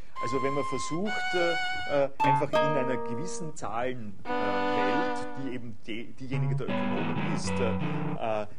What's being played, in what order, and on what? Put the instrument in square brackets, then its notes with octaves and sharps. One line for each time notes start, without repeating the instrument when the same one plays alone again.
[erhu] C6
F#5
[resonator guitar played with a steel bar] C#3 A5
A#3 D#5
[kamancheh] B3 D4
[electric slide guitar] C#3
G3 B3 C#5
E3 B3 D#4 F#4
D#3 F#3 G#3
F#2 B4
D3 D#3 F3